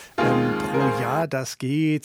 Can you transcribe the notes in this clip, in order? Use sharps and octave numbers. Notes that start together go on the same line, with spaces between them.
D#2 D#3 G#3 C4 F4 G#4
A#4
G#4 C5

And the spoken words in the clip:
ähm, pro Jahr, das geht.